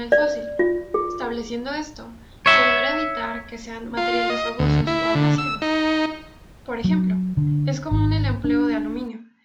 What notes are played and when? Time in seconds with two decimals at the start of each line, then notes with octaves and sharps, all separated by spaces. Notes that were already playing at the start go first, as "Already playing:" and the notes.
0.12 D5
0.59 F4
0.94 G#4
2.46 C#5 E5
3.97 F4
4.30 D#5
4.59 D2
4.87 E4
5.15 D3
5.38 E6
5.62 D#4
6.84 F#3
7.37 D3
7.91 G#1
8.44 D4